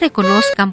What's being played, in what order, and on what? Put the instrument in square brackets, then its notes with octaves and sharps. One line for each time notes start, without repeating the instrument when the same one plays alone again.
[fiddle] C#5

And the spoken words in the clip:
reconozcan